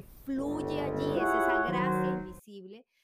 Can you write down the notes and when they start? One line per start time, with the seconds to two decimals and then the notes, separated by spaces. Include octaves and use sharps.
0.36 G1 C#2
1.16 E4 F4 G4 G#4 C#5 F#5
1.68 D#3 F#3 C5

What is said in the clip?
fluye allí es esa gracia invisible